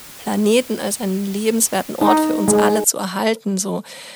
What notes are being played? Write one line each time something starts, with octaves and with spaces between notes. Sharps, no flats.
D#4
G#3